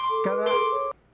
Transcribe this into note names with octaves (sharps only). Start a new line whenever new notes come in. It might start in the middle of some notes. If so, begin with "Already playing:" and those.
Already playing: C6 D6
A4
B4
A#4 C6 D6
G#4
A4
C#5